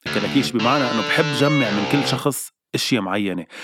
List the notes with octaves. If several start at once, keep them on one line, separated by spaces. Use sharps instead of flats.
D2
D3
C#5
C2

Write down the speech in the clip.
كلاكيش بمعنى إنه بحب جمع من كل شخص أشياء معينة.